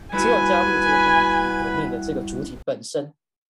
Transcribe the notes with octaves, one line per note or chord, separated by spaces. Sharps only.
G3 E4 F#4 B4 G#5 B5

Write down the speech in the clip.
只有加入这个共产主义革命的这个主体本身